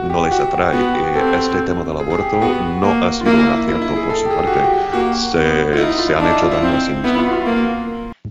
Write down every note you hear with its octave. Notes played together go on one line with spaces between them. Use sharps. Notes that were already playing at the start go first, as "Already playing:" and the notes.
Already playing: F#4
G4
F#4
B3 F#4
G4
C4 A4
G#4
G#4
G4
G4
B3 F#4
A#3
F4
A#3 E4
E4
E4
E4
G#4
A4
G4
G#4
F#4
G4
F#4
G4
A#3 F#4
B3
F4
D#4 E4
F4
D4 D#4
E4
F4
E4
C4
B3 E4
F4
F#4
F4
A#3